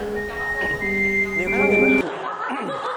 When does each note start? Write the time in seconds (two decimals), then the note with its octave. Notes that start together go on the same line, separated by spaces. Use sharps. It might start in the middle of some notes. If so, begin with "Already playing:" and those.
Already playing: G#3
0.16 A#6
0.81 G3 C7
1.47 G3 D7
1.57 G#3
1.68 G#3
1.79 G#3 C4